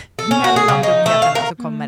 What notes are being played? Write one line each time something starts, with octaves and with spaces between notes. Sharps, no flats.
A4
C#4
F#4
G#4
C#3
D#4
A3
F5
A#4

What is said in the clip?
Mellan dumheterna så kommer Mm.